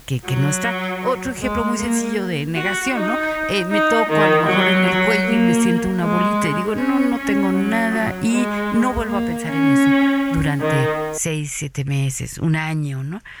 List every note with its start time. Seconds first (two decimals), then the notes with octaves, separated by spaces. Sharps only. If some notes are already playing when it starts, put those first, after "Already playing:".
0.25 F#3
1.41 G#3
1.79 A#3
2.55 F#4
2.93 D#4
3.71 D#4
4.09 D#3
4.47 F#3
4.85 F#3
5.24 A#3
6.01 G#3
6.77 C#4
7.15 C#4
7.54 F#3
7.92 F#3
8.30 G#3
9.07 A#3
9.46 C#4
10.60 D#3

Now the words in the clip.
que, que no está. Otro ejemplo muy sencillo de negación, ¿no? Eh, me toco a lo mejor en el cuello y me siento una bolita y digo, no, no tengo nada y no vuelvo a pensar en eso durante seis, siete meses, un año, ¿no?